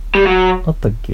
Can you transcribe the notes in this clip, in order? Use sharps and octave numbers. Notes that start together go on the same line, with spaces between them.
G3
F#3